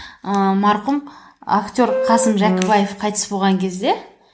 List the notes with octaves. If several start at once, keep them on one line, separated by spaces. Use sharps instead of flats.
C5
F#3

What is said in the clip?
ә, марқұм актер қасым жәкібаев қайтыс болған кезде